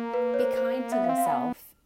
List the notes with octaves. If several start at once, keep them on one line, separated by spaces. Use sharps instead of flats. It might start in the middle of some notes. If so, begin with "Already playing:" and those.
Already playing: A#3
B4
C#5
C5
C5
B3 E5
F5
C4
F5
B3 F#5